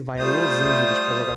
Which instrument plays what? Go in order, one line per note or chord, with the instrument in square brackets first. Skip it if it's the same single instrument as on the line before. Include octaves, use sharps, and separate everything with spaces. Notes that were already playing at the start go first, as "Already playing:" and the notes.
[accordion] G3 A3 C5 [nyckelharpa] F4 D#6